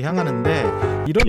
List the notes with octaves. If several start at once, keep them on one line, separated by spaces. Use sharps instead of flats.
F#3
A4 B4
F#3
G1 G#4 A#4
G1 G4 A4
G1 F#4 G#4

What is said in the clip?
향하는데 이런